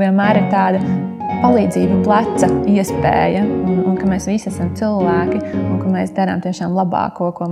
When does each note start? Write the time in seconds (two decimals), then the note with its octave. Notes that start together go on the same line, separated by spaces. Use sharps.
0.22 C#3 F#3 A#3 C#4 F#5
0.77 C#3 F#3 A#3 C#4
1.20 G#5
1.29 F#2 F#3 A#3 C#4 F#5
1.48 D#5
1.64 C#5
1.82 F#2 F#3 A#3 C#4 A#4
2.16 A#4
2.25 G#4
2.35 D#2 C#3 A#3 C#4 F#4
2.88 D#2 C#3 A#3 C#4 A#4
3.41 D#2 D#3 A#3 C#4 F#4
3.67 F#4
3.94 D#2 D#3 A#3 C#4
4.47 F#2 C#3 G#3 C#4
5.00 F#2 C#3 G#3 C#4 F#4
5.27 D#4
5.53 G#2 G#3 C#4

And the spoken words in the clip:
vienmēr ir tāda palīdzība pleca iespēja, un, un ka mēs visi esam cilvēki, un ka mēs darām tiešām labāko, ko